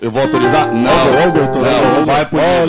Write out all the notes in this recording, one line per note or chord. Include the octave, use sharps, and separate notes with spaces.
D#4
F4
A#2 G4
F3 G#3 F5
G5
C3
D#3 A#3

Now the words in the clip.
Eu vou autorizar? Não. Olha o gol, não, gol, não vai pro Liverpool.